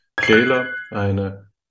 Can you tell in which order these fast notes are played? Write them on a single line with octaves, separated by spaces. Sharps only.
G#6 C7 F#7 F#6